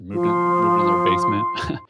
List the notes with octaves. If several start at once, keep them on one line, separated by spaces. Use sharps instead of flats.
F3 C6